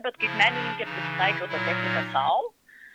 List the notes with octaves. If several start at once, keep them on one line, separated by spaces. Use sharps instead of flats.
C#3 F3 E4
D4
C#3 E3 D#4
E4
A#2 F#3 E4
D#4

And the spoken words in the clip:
bet kaip menininkė prisitaikiau tą techniką savo